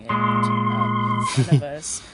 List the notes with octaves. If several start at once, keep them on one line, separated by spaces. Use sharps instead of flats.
A#2 G#3 C6